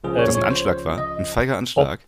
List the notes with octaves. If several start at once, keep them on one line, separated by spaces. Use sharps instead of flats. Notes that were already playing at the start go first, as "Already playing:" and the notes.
C#2 C#3 F3 G#4
C#5
C#5
C5
D#5